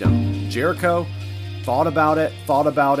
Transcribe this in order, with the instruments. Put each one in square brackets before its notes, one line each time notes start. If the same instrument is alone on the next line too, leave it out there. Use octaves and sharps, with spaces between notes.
[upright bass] G2 A#3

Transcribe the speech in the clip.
him. Jericho thought about it, thought about